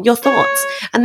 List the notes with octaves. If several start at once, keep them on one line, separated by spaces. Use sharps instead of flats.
C#5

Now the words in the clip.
your thoughts. And